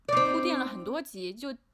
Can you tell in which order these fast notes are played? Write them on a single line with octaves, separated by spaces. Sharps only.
D5 D#4 C4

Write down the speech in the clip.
铺垫了很多集，就